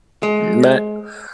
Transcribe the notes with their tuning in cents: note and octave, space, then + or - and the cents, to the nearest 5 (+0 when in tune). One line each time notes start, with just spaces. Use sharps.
G#3 +25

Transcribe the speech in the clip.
Mais